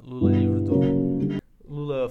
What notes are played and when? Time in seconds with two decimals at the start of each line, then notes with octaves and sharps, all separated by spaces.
0.21 G1 G2 E3 G3 B3
0.70 C#3 F#3 A#3 C#4
1.19 D3 G3